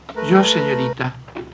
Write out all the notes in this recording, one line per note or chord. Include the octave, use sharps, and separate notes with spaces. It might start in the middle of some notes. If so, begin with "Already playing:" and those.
A3 A#4 B4